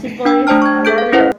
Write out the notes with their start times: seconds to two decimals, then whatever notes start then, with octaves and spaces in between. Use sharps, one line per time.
0.25 D4 G5 E6
0.47 A3 D4 C5 G5 A5 F6
0.62 C#6 G#6
0.85 G#4 A4 G6 D7
0.98 F5
1.13 C#4 E4 B4 C5 F#5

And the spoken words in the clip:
sí podés hablar de lo